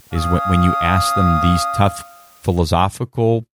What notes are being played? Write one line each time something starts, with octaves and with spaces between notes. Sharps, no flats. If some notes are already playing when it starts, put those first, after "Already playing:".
C#4 F5 D#6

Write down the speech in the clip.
is when, when you ask them these tough philosophical,